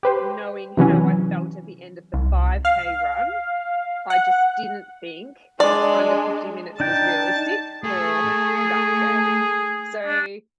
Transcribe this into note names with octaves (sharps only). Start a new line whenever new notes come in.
G4 B4 C5
C3 E3 F#3 C#4
C2
F5
F#5
G#3 D4 D5
D4 D#4 G5 A5
A3 G#4
D4